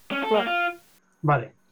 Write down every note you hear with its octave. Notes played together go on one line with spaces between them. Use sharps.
C#4
A4
A#3
F4